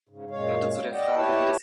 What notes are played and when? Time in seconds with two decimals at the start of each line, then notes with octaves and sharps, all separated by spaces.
0.09 G#2 C#3
0.31 F#2 A#2 G#3 C#5 F5
0.92 D5 D#5 F#5 G5
1.16 E4 G4 B4 C#5 A5